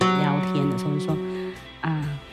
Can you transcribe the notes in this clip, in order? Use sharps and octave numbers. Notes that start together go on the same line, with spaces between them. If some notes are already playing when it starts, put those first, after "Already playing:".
F#3